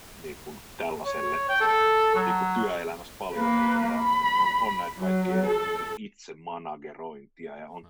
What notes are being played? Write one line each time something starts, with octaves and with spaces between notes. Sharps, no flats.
C#5
G5
A4
F#3
A#3 B4
B5
F#3
A4